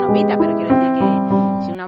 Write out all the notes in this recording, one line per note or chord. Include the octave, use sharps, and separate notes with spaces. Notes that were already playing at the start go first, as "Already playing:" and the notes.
Already playing: B3 G4
G#3
E4
C4
G3
G3